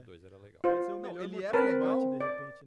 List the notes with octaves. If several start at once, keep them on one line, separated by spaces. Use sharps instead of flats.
F4 C5
C4 A#4 B4 A5
D5